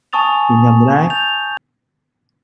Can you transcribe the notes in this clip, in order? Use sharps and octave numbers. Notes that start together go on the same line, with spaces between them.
G#5 A5 C#6 D#6 A6 F7
G6 A6 F7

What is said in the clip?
Nhìn nhầm rồi đấy.